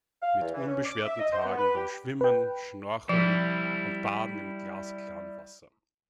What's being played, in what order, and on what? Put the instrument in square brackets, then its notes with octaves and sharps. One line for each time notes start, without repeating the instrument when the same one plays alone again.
[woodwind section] F5
E2
E3
C#4
D6
E5
D#5
C5
B3
B4
G4
[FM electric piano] B4 G5
[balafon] F3 [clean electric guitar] G3 E4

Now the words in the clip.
mit unbeschwerten Tagen beim Schwimmen, Schnorcheln, und baden im glasklaren Wasser.